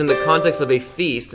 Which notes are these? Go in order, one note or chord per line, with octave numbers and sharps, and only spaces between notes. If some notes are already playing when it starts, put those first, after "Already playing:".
G4 C5 D5